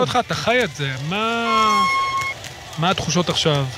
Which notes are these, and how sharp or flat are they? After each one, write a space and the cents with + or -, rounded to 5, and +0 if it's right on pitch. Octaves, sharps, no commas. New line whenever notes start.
C#6 -40